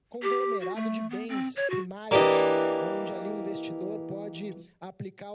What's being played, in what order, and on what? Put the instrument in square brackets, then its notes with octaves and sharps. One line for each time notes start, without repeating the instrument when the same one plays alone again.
[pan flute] G4
F#4
A3
B3
C4
C#5
F#4
[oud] E3 D4 [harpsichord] A#3 G4 D#5